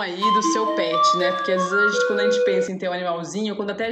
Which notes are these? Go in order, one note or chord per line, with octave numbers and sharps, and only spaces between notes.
C6
E4
D#5
D6
C#5
C#6
F6
B4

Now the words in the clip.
aí do seu pet, né? Porque às vezes a gente, quando a gente pensa em ter um animalzinho, quando até